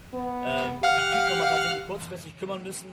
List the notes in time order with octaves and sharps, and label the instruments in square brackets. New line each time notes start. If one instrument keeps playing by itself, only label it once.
[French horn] B3
[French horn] G4 [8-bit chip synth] F5 F#5 F6